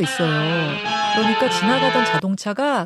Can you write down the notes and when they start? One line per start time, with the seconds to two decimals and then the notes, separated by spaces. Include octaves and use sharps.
0.04 C4
0.15 B3
0.26 A3
0.39 G#3
0.50 F3
0.69 G#3
0.86 A3 G#5
1.04 G#3
1.22 G#3 A4
1.46 F3
1.71 E3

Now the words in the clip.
있어요. 그러니까 지나가던 자동차가